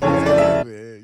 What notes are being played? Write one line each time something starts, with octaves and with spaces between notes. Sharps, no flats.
F2 C#3 E3 C#5
C#5
D5
E5